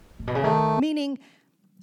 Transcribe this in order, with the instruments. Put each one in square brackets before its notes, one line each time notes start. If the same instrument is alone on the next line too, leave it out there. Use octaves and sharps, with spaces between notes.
[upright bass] A2
B2
C#3
[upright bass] D#3 [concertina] A3